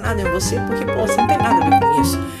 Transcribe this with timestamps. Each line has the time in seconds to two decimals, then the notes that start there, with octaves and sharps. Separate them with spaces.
0.09 A#4
0.24 F4 C5
0.41 G#4
0.57 G4
0.71 A#4
0.87 G#4 C#5
0.99 E5
1.04 G#4 C#5
1.18 F4 G#5
1.29 G5
1.35 F4 G#5
1.50 C#4 A#5
1.61 G#5
1.66 C#4
1.71 G5
1.81 A#4 A#5
1.97 C#4
2.13 E4